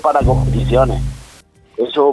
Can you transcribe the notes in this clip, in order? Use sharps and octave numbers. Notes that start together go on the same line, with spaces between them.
G#1 C3